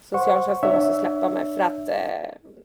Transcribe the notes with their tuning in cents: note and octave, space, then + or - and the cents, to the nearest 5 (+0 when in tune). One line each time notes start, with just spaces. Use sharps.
C5 +0 F#5 -20 C#6 +0
D4 +35 C#5 +30 E5 +0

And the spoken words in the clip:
Socialtjänsten måste släppa mig för att eh,